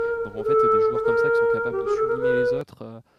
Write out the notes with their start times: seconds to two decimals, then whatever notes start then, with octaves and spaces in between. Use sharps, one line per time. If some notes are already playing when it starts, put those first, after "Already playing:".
Already playing: A#4
0.38 G#4
0.44 A4
0.94 A4
1.03 A#4
1.72 G4
1.85 G#4
1.97 A4
2.07 A#4
2.20 B4